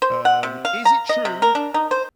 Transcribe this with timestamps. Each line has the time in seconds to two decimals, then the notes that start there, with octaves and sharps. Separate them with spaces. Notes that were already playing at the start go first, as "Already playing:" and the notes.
0.02 C5
0.25 F#5
0.43 C3
0.65 F5
0.85 A#5
1.09 D#5
1.25 C3
1.42 A#4
1.55 D4
1.74 D#4
1.91 C5